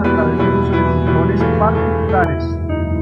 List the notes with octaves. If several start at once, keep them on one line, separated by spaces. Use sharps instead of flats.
B2 G3 E4 B4
B2 G3 E4 B4
B2 G3 E4 B4
B2 G3 E4 B4
G2 E3 A3
G2 E3 A3
A3